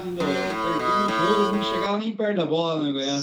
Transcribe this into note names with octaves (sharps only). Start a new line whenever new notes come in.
F#2
A2
B2
A2
A2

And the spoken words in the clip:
Vindo, perdendo o jogo e não chegava nem perto da bola, né, Goiás?